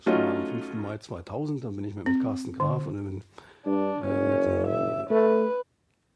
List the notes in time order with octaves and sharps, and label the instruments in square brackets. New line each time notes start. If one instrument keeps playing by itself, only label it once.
[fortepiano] F#3 A3 C#4 D#4 F4 F#4
[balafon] C4
D3
[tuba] G2 [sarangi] D4
[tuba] F#1 [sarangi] C#4
[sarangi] E5
[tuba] A3 [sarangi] B4